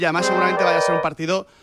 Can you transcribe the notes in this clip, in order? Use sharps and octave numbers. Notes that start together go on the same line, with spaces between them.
G3 G#3 C4 C5
A#4 B4 D5 D#5 G5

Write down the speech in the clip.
y además seguramente vaya a ser un partido